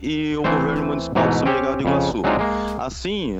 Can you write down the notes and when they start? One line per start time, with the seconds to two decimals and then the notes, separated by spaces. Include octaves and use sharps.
0.44 E3 A3 C4 C5
1.15 G#2 B2 E3 A3 A#5
1.45 C4 C#4 G4 G5
1.85 F2 C#3
2.24 F#3 G#3 C4 D4 D#4 F4
2.39 G#3 A#3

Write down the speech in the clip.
e o Governo Municipal de São Miguel do Iguaçu. Assim,